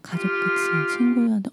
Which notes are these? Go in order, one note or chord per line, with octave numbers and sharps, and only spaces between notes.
F4 G4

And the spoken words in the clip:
가족같이 된 친구들한테